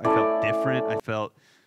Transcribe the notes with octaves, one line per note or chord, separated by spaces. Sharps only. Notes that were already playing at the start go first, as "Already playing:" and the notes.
A3 C#4 E4 D5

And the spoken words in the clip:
I felt different. I felt